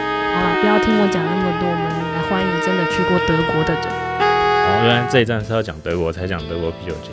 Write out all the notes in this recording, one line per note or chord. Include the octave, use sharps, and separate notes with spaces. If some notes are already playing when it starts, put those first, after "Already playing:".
Already playing: D#4 G#4
F#4
F#4
D#4 G#4
A#4
F#4
G#4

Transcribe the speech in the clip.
好了，不要听我讲那么多，我们来欢迎真的去过德国的人。哦，原来这一站是要讲德国才讲德国啤酒节。